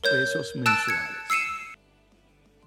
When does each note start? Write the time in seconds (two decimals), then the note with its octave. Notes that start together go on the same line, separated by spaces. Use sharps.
0.04 A#4 C#5 G6
0.66 A5 E6 F#6 A6 D7 E7
0.88 G#6 C#7
1.30 E6 C7 C#7 D#7 E7